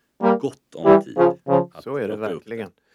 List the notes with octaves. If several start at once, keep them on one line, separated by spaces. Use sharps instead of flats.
G3 A#3
E3 G3
C#3 F3
C#3 F3